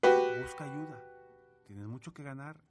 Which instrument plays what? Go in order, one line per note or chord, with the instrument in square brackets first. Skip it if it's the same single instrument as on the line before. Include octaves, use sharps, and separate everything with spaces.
[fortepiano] F#4 G4 B4